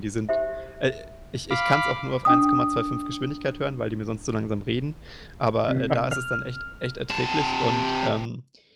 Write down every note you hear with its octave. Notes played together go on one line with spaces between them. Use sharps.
G4 C5 E5
F5 B5 D6
D4 G5 D#6
C3
F6
C3 A5